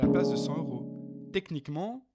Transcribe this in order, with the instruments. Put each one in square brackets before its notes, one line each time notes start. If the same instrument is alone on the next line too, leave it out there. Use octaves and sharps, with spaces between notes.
[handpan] C#3 F3 G#3 A#3 C#4 D4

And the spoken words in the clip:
la place de 100 euros. Techniquement,